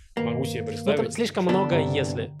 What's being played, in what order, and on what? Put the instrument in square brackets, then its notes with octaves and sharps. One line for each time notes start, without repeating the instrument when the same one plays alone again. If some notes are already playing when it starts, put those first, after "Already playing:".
[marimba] G2 D#3 B4 [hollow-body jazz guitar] A#3
[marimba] D3 [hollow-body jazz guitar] B3 D4 A4
[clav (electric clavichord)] G1 C3 [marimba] A#5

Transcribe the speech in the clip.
Могу себе Ну, представить... там слишком что- много если.